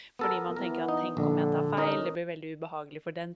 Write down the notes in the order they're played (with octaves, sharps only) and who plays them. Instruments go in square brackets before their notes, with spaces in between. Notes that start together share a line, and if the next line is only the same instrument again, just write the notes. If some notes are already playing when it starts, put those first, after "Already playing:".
[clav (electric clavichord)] B3 A4 A#4
[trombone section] E3 B3 [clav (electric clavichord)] A#4
[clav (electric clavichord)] D#4
[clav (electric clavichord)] A#1 [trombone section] D3
[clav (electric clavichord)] C#4 D#4 A#4